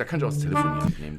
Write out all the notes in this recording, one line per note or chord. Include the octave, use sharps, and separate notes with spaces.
D3
D3
D4 D#4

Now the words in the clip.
Da kann ich auch das Telefon in die Hand nehmen.